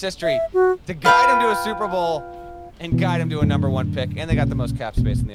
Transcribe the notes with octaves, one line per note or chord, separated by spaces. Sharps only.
E5
F#4
F4 B4 F5 G5
B2 E3
F#2 A2 D3
B1 A#2 C#3
E1 A1 B2